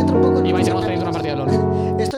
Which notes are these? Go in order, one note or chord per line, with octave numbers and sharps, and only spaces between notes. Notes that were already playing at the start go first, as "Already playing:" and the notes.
Already playing: F#2 D#3 A#3 A5
F#4 A#4
A2 A3
F#2 C#3 A3 F#4